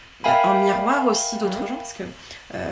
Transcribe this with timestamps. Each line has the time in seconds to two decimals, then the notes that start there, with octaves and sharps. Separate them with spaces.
0.24 A#4 E5 F5 G5 G#5 B5